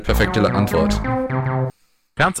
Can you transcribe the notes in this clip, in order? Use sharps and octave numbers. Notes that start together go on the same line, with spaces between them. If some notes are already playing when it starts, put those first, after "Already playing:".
A#1
F#3
B2
G#3
G#1
C4
C3
C3